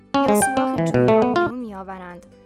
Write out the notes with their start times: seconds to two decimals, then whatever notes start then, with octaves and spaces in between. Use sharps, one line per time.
0.14 C#4
0.28 G#3
0.42 G5
0.57 C4
0.78 E3
0.94 B2
1.08 A3
1.22 B3
1.36 F4